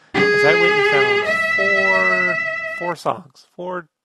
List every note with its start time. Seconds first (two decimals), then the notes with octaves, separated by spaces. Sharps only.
0.14 G#4
1.25 E5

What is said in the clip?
is I went and found four four songs, four